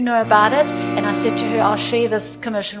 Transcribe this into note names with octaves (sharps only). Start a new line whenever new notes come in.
A#2 F#3 D4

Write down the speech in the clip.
know about it, and I said to her, I'll share this commission